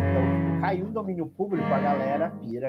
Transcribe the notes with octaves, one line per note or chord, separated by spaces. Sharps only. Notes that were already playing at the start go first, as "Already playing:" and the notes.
Already playing: F#2 C#3 E3
G#2 D#3 G3 A#3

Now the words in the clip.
Então, tipo, caiu em domínio público, a galera pira,